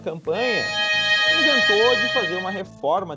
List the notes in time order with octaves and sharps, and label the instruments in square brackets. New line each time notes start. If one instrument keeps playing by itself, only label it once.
[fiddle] D#5 G#5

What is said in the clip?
campanha, inventou de fazer uma reforma